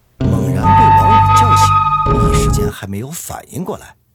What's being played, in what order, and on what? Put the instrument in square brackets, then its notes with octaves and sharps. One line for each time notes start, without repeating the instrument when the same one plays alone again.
[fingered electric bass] F#2 C3
[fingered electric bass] G1 [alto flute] A5 [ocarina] D#6
[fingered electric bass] D#1 A1 D2 [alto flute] G#4